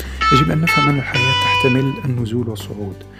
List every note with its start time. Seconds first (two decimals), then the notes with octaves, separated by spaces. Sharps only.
0.22 A4
0.69 A4
1.15 B4